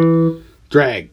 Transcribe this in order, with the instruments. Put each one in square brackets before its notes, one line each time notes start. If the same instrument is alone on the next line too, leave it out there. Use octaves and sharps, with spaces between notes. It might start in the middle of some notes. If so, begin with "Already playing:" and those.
Already playing: [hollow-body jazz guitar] E3